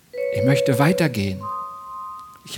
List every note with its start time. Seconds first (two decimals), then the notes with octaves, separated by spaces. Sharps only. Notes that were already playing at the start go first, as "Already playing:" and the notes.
0.13 B4 C#5
1.41 C6 D#6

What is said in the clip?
Ich möchte weitergehen. Ich